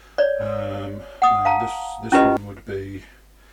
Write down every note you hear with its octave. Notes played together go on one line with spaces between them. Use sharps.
C#5 D5
F#5 D#6
F5 A5 A#5
C#4 E4 F4 G4 B4 D#5